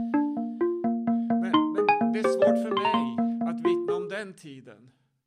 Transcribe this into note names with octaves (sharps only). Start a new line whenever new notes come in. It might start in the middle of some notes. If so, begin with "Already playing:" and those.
Already playing: A#3
D4
A#3
F4
A#3
A#3
A#3
D#4 C6
G#4
G#5
A#3
G4 C5
D5
A#3
G4
C6
A#5
A#3 C6
A#3
A#3
F4
G#4